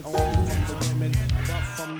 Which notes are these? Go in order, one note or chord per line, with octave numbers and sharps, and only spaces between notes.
F#4 A#4 D#5 G5 G#5
G1 F2 G#2
B2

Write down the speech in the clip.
only from the women, but from